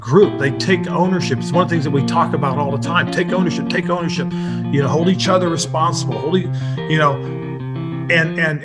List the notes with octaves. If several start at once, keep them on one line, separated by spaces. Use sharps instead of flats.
A#2 E4 G4
A#2
A#2
F3
F3
F3
A#2
F3
A#2 C#4 F4
A#2 C4
F3
A#2 A#3
F3
F3
A#2
A#2
F3 A#3 C#4
F3
C#4 F4
F3
F3 A#3 C#4
F3
F3
F3
F3
F3
F3
A#2
F3
F3 C4
A#2
C4 E4
A#2
E4 G4
F3
E3 G#4 C5
C3
E3
C3
C3 G4 A#4
C3
C3
C3
E3 G4 A#4
C3
C3
E3
C3
C3
E3
C3
F3
F3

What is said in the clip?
group. They take ownership. It's one of the things that we talk about all the time. Take ownership, take ownership, you know, hold each other responsible, hold, you know, and, and,